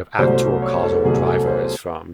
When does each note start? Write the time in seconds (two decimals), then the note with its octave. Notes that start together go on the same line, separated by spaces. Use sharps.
0.18 C2 B2 F#3 A3 C5
0.62 C#5
0.83 A4
1.05 C2 B2 F#3 A3 G#4
1.26 A4
1.48 C5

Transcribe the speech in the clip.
of actual causal drivers from